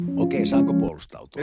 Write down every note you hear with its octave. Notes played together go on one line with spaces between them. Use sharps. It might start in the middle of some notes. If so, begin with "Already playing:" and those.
Already playing: F3
C#4
F4
G#3
C#4
F3